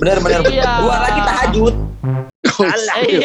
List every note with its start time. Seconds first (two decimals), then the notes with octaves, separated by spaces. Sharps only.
0.02 D1
1.41 G#1
2.03 C3